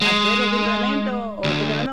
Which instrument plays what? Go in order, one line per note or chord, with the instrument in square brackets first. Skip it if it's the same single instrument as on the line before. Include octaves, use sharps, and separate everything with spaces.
[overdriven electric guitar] G#3
D2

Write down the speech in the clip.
hacerlo simplemente o, o porque no me